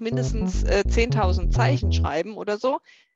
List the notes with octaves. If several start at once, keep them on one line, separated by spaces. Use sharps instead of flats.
C3
G1
F#3
G1
A#1
C#3
D#2
E1
B2
E2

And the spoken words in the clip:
mindestens äh, 10.000 Zeichen schreiben oder so,